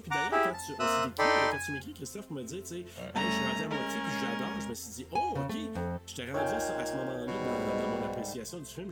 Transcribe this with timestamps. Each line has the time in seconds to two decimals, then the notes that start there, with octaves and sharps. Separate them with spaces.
0.11 F#5 A#5 D6
0.32 E4 G4 G#4
0.54 A5
0.79 A#3 C4 E5 D#6 E6 F#6
1.19 D#4 A4 D5 G5 B5 C6
1.52 G#5
3.15 G3 A3 C#4 A#5
3.71 G#3 C#4 A#4
5.15 G#5
5.35 C#3
5.49 A3
5.75 F2
6.34 A#2 D#3 C#5 G5 G#5
7.27 G#2 B2 G3